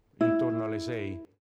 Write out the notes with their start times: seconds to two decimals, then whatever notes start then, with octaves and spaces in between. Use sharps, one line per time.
0.21 E4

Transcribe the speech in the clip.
intorno alle 6.